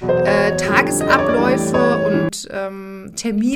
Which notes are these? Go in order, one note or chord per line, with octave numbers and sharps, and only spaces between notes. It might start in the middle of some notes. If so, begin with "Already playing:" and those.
Already playing: E2 B2 F#3
C5
C#5
F2 D3 G3
D#5
D5
C#5
D5
A2 E3 G3
C#5
E3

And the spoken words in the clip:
äh, Tagesabläufe und ähm, Termine.